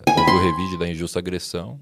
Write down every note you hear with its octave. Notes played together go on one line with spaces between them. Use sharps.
G#5
B5
C6